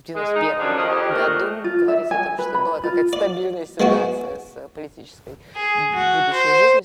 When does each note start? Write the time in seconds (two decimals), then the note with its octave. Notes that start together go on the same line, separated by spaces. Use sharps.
0.15 G#3
0.35 D#4
0.59 F#2 D3 F3 G3 C#4 D4
0.76 D#3 F3 D#5
0.89 F2 G4
1.10 A#2 D#3 A3 F#4 A#4 C5
1.64 F4
1.88 E5
2.11 G#5
2.39 B4
2.55 B5
2.84 F4
3.13 D5
3.80 G#3 B3 E4 F#4
5.55 G#4
5.93 F#4
6.33 C5